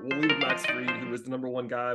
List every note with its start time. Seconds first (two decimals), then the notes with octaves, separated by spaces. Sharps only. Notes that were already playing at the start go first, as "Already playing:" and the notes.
Already playing: A3
0.11 F3 C5
0.23 A4
0.30 F3 A#4
0.41 F5
0.49 F3 D#5
0.64 D#5
0.68 D#4 D5
0.88 F3 C5